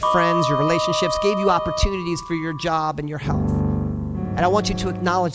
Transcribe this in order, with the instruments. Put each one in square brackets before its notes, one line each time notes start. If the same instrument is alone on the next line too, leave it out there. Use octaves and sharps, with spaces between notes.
[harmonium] D#5 [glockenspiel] B5 C#6 D6
[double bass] G1 D2
G#2 F#3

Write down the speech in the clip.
friends, your relationships, gave you opportunities for your job and your health. And I want you to acknowledge